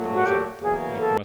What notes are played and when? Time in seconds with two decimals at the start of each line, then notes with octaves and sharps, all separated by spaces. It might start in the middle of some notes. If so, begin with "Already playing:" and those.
Already playing: A#2 F#3 A3
0.14 F#4
0.26 G4
0.62 E2 C#3 F#3 A#3 G#4
0.99 A4